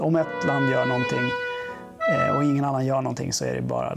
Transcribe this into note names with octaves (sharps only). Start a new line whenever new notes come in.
B2 F#3 A#3 D4 B4
G#2 E3 A3 C4
A2 F#3 B3
E5